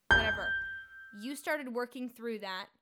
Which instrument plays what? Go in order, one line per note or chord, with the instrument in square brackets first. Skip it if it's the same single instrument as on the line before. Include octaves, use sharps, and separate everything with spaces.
[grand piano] G6